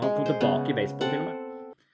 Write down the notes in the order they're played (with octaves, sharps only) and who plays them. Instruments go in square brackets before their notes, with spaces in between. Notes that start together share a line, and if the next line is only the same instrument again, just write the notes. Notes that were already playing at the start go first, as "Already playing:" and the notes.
[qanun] G#3
C5
C#3 B3
C4 A4 F#5